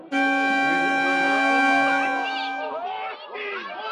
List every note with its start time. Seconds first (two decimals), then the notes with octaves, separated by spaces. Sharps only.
0.12 C#4 G5